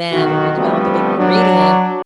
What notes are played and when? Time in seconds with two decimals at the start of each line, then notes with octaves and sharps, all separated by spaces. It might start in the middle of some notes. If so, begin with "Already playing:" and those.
0.12 B1 D#3 F#4
0.57 D3 F3 G3 A3 B3 C4
1.18 F#3 D4